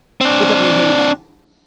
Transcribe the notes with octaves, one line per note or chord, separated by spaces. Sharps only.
C4 D4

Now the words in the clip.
Look at me and hear me now.